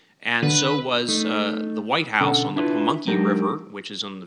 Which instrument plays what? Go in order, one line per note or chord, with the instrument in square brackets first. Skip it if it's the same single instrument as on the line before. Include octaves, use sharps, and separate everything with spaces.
[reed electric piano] D3 [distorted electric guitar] B4
[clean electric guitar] A3 D#4
B2 D3 C#4 A4 F#5
D4 E4 F4 A4 B4
F#3 G#3 D4 D#4 G4 A#4